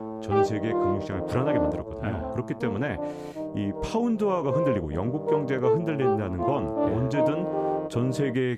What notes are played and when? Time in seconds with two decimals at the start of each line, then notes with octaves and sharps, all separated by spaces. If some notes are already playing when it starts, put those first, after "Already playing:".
Already playing: A2
0.31 G2 D#3 G4
0.69 F4
1.08 F2 D#3
1.46 D4
1.83 A2
2.21 C4
2.59 F2 D3 A#3
2.97 D4
3.35 G2 D#3 D#4
3.73 A#4
4.11 F2 C3 D#3
4.49 C5
4.87 G2 D#3
5.25 A#4
5.63 A2 A4
6.01 G4
6.38 A2 F4
6.76 D4
7.14 F2 D#3 D#4
7.53 G4
7.90 G2 D#3